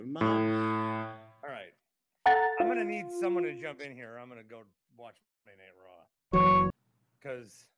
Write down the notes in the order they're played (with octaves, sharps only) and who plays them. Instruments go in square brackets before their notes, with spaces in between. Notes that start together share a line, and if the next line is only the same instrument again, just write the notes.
[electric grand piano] A2
[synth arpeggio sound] A4 F#5 A#5 A6
F4
[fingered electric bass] F#1 E3 F#3 [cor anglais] C#5